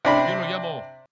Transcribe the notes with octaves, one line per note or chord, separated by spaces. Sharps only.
C3 D4 B5